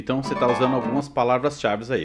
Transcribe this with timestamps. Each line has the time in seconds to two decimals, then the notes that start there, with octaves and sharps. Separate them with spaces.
0.24 A2 G3 E4 B5
0.35 D5 C#6
0.48 C5 D5 F#5 G#5 A5 C#6
0.62 G5 A#5
0.81 A2 D#3 A3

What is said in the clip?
Então você está usando algumas palavras-chave aí.